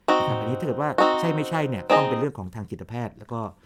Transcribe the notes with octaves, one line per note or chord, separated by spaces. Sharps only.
C4 D#4 F#4
C4 D#4 F#4
C4 D#4 G#4 D#5